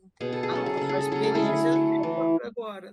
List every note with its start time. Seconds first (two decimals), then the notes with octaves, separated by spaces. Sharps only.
0.21 B2 G#4
0.33 A4
0.43 G#4
0.51 F#3 C#4 A4
0.66 G#4
0.77 C#3 A4
0.89 G#4
1.01 A4
1.12 F#3 C#4 G#4
1.23 A4
1.35 E4 G#4
1.42 D3
1.72 F#3 A3
2.03 E3